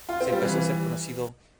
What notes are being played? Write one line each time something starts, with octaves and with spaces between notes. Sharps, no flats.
F4
C4
G3
E3